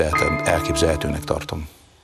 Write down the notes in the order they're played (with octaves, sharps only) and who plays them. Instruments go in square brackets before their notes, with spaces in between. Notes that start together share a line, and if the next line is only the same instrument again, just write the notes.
[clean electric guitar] D3 [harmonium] E4 [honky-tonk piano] D#6 C7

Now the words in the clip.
elképzelhetőnek tartom.